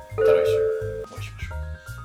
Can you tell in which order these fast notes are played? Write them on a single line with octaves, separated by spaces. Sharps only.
A4 C5 A#4 D5